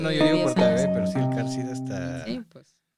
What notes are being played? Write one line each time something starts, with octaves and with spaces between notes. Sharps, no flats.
D#4
F#2 A4 D#5
C3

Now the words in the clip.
no, que yo digo 10 portabebé, años. pero sí, el car seat hasta, Sí, pues.